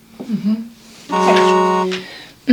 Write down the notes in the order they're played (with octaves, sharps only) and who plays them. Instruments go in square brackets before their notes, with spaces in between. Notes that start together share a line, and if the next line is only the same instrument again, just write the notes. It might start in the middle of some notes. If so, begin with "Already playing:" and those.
[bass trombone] F#3 [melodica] G#3 F#4 A#5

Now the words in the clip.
Mhm. Okay.